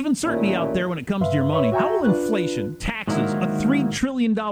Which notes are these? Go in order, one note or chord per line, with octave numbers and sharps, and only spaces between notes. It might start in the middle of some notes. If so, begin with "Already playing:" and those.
A1 D#2 A#2 A3 C#4 E4
G2 B4 E5 F5 C6
B4 C#5 E5 C#6
F#4 E5 G5 G#5 A#5 C#6
D4 F4 B4 F#6
G#2 D3 D#3 F#3 A#3 E4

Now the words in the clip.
of uncertainty out there when it comes to your money. How will inflation, taxes, a $3 trillion